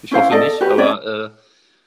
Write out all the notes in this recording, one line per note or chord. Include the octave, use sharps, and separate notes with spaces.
C#4 E4 C5 F5
A4 D5 D#5 A5
F#4 G4 B4
C#4 C#5 D5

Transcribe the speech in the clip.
Ich hoffe nicht, aber äh,